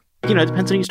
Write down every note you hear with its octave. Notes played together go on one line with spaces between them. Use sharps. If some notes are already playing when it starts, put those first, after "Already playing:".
B2 D#3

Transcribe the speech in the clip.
you know it depends on who he's